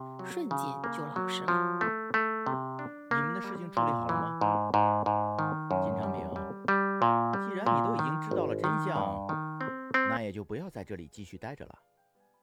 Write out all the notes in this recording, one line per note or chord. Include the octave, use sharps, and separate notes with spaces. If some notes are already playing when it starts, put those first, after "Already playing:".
Already playing: C3
F#3
C#3
A#3
F#3
F3
A3
A3
C3
D4
A#3
G3
A#2
E3
G#2
G#2
G#2
D#3
F#2
G3
G3
G3
A#2
G3
A#2
D#3
G#1
D#3
G2
D#3
C4
C4